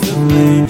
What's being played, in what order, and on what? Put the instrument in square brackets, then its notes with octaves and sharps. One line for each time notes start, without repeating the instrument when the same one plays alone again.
[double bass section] D3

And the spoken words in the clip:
that made